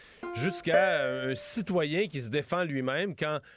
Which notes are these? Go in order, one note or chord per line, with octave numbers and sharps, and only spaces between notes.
F4
D5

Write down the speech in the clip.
jusqu'à un citoyen qui se défend lui-même quand